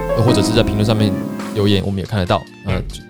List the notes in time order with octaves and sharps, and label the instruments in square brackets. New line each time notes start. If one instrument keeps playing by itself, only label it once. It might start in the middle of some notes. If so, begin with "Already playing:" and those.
Already playing: [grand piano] E1 E2 C3 [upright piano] A4 C5
[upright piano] C#5
[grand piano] G#2 F#3 C4 E4 [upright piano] D#4
[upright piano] C#4